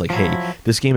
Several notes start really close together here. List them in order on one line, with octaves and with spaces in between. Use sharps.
F3 F#3 E4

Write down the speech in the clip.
Like, hey, this game